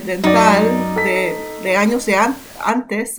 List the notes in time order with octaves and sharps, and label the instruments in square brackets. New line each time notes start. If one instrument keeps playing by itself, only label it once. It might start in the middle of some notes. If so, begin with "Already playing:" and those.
[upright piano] F#2 D5 [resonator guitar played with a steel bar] D#4
[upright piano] A4 B6